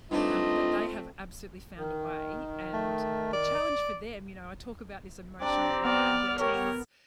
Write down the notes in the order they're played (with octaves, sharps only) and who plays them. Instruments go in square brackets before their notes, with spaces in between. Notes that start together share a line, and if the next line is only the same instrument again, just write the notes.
[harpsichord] G2 D#4 D5 [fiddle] A3 C4 [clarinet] F4 [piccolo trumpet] D#5
[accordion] D#3
[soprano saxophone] A3
D5
[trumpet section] C4 G4 A#5 [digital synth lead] D4 [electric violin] D5
[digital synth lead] B3 [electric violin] D5 F6
[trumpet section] G4 C#5 [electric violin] A#4